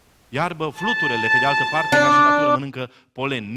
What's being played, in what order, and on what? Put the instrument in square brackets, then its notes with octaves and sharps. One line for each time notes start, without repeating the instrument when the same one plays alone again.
[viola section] A5
[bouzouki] D4